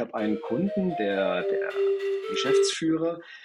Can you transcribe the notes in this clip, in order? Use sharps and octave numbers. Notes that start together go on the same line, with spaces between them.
A4
A#4
C5
D#5
F5
D5
G4
G4
G4
A4
G4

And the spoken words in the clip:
habe einen Kunden, der, der Geschäftsführer,